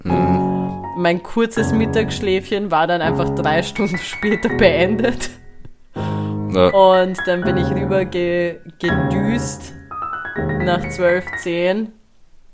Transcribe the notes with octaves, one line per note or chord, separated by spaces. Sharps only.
F#1 F#2 C#3 F#3 G#5
A#5
F#1 E2 C#3 G#3 G#6
C#2 C#3 G#3
C#7
B6
C#7
A#6
B6
E2 B2 G#3 A#6
G#1 G#2 D#3
B6
A#6
G#6
E1 D#2 C#3 F#6
A#6
E1 D#2 C#3 G#6
D#6
E6
F#6
G#6
E1 D#2 D#3 G#3 A#6
A#6
B6
C#7
B6
B6
A#6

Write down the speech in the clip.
Mhm. mein kurzes Mittagsschläfchen war dann einfach drei Stunden später beendet Ja. und dann bin ich rüber ge, gedüst nach 12.10